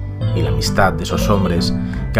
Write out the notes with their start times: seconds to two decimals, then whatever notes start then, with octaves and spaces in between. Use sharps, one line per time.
0.21 A2 F#3 A#3 C5
0.28 B4
0.36 A#4
0.44 A4 B4
0.66 D3 G3 B3
1.10 A2 F3 A3 A#4 C5
1.22 B4 C#5
1.33 A#4 C5
1.44 A4 B4
1.55 A2 F#3 B3